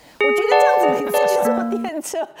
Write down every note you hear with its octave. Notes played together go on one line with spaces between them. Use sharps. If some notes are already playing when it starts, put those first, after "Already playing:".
G#4
B4 D5 F#5 A5
G#4
B4 D5 F#5 A5
A#3